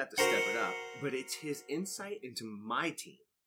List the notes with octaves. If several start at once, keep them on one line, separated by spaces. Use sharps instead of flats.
F#4 A#4 C5 F#5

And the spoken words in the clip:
have to step it up, but it's his insight into my team,